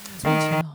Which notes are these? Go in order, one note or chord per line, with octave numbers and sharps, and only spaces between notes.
D#3